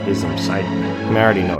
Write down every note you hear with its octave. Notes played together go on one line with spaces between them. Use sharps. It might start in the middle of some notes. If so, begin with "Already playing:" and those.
Already playing: G#2 F3 A3 C#4 B5
A#5
G2 E3 A3 C#4 G#5
G5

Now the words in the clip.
isms. I, I, already know